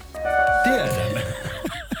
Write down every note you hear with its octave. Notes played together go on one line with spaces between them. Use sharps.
D#5
D5 F#5
C#5
C5
C#5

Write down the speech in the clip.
Tiedän.